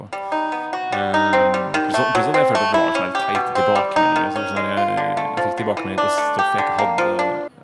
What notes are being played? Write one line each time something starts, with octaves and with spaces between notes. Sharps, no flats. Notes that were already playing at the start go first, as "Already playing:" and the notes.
G3
D#4
B3
F#4
G3
D#4
C4
G3
D#3
A3
F#3
C4
A3
E4
C#4
G4
B2
C4
G3
D#4
D#3
C#4
G#3
F4
D3
A3
F3
D3
E3
D4
A3
G4
D3
A#3
F3
D4